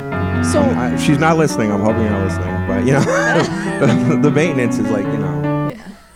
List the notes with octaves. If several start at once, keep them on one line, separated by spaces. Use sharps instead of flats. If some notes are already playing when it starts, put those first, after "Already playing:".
Already playing: C#3
F#2
E2
E2
E2
C#4
F#3
F#3
D4
A3
F#2
E3
F#2
F#2
B3
E3
E3
E3
E3
G3
B2
B2
F#3
C#4
B2
C#4
D3
D3
D4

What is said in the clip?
So I'm- she's not listening. I'm hoping you're not listening. But you know, the, the maintenance is like you know yeah.